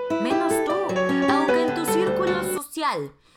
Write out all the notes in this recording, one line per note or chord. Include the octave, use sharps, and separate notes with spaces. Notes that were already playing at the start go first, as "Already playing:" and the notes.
Already playing: B4
E4
E4 G4
A4
G4 D5
F#3
C#5
C#4
C#5
G4
B3 B4
D3
G3 A4
D2
G3 F#4